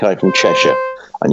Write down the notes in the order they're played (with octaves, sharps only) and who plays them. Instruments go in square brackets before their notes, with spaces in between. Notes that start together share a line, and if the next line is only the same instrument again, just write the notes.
[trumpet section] C5